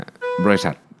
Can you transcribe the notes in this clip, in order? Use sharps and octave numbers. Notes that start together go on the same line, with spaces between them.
B4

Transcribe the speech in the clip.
บริษัท